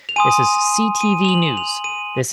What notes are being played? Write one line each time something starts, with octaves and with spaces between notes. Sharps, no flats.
F7
G#5 C6 D#6 D#7
D#7
F7
F#7
F7
D#7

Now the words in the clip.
This is CTV News. This